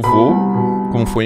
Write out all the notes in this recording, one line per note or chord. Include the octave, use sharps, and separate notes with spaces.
B2 B5
C2
B2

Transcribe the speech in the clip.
vou, como foi